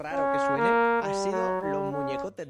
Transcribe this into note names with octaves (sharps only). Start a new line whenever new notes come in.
C#4
A#3
G3
F#3
G3
C#4